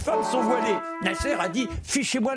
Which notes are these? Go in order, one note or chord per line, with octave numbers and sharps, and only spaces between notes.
B4
F#3 A3 D4 A4
G4
E4
E4
E4
E4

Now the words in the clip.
femmes soient voilées. Nasser a dit fichez-moi